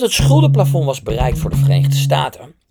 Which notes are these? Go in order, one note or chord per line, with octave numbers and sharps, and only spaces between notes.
C#3
D3
D3
D#3
D#3
C#3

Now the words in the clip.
het schuldenplafond was bereikt voor de Verenigde Staten,